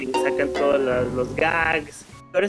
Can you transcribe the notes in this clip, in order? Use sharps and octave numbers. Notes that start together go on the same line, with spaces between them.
C4 D#4 F#4 C5 A#5
A3 C4 D#4 G#4 E5 F5
G#1 A2 D3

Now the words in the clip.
y sacan todos los, gags. Ahora